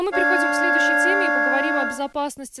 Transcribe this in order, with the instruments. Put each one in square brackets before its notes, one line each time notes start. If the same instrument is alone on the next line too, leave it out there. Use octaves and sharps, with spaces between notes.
[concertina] D4 C#5 F5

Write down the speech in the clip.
а мы переходим к следующей теме и поговорим о безопасности